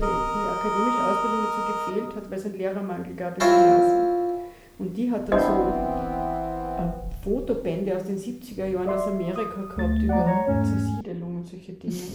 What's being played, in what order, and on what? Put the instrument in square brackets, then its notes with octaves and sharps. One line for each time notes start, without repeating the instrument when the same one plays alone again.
[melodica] A#4 D#5
[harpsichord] C4 C#4 E4 F4 C5 C#5
[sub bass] G1 [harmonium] E3 B3 C4 [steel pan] D4 E4 C5 [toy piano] D#5
[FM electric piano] D5 E5 C6
D#6
D2 A3 A6
[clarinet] D5 [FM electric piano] F#5 A#5
[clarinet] C#5 [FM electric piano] A#5
[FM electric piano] E2 G#2 A3 [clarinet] C#4